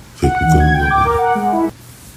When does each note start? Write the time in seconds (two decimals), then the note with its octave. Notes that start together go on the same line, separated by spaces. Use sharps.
0.24 F#5
0.45 D#2
0.60 G#6
0.74 G5
0.91 D6
1.05 A#4
1.18 F#5
1.35 G#3
1.52 E4